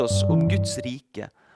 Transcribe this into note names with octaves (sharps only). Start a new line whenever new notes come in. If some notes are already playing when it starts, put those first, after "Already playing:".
Already playing: D5
G2
E3
G2